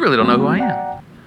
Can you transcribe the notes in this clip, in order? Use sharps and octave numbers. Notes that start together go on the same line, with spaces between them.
F#3 A3 B3 C4 F#4
D5 F#5 G5 A#5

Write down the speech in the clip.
really don't know who I am.